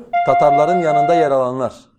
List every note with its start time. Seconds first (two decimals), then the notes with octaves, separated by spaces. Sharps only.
0.13 F5